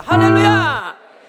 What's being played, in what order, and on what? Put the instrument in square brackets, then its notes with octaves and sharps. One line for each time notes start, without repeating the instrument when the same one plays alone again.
[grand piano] A2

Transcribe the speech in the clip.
할렐루야!